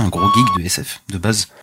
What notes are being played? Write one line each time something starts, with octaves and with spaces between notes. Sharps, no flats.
C#6